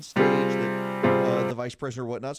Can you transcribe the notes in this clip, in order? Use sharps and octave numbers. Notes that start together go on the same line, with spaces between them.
C3 G3 C4 F4 G#4
C3 G3 C4 F4 G#4